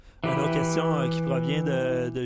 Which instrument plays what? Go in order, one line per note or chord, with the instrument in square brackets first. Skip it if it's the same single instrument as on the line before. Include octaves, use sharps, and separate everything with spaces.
[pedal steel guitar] E3 G4 B5